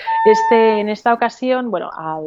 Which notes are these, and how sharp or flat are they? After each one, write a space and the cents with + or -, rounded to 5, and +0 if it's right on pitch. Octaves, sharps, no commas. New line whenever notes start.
A5 +30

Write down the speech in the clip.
Este, en esta ocasión, bueno,